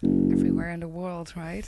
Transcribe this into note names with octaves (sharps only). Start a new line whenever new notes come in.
F#1